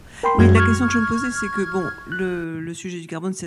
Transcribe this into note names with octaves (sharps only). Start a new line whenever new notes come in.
A#4 G5 B5 C6
F#2 G#3 F#4 G#6
C#6 F6 G#6
F#6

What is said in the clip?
Oui, la question que je me posais, c'est que bon, le, sujet du carbone, c'est